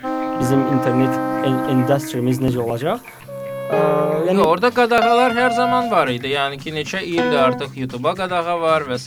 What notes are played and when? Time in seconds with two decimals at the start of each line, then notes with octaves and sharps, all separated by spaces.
0.03 C4 D#4
3.30 C#5
3.72 F3 G#4
5.02 F5
7.18 B3